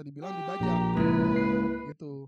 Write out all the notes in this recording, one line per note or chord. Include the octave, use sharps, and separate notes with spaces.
G4
A#1 A#2 A#5
C#2 G#2 A#3 E4 B4 F#6
C7